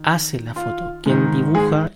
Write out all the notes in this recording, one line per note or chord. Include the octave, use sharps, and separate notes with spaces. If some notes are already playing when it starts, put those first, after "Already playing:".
Already playing: D#3
F4
G#2 D#3
G#3 G#4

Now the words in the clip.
hace la foto, quien dibuja